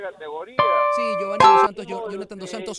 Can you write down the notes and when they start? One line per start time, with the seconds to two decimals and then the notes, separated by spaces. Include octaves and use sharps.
0.59 D5 C6
1.40 G4 C5 G#5 A5 E6